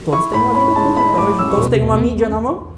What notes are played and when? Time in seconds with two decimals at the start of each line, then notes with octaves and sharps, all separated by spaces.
0.12 E4 C#6
0.33 A2 B5
0.55 C#4 B5
0.75 G#3 A5
0.96 E4 B5
1.18 A2 D6
1.39 C#4 E6
1.50 C#6